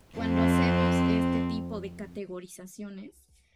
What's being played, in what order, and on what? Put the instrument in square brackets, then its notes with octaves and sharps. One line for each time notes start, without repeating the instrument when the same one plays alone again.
[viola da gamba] F2 C4